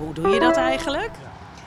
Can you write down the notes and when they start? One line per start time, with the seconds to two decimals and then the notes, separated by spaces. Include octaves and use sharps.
0.25 G4
0.33 C#5
0.41 E4
0.49 E5